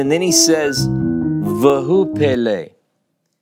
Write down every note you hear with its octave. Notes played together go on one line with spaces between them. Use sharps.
G#4
E4
C5
F#6
C2
E2
D#3
F4
F4
D#4
G#2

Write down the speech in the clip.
And then he says, Vahu Pele.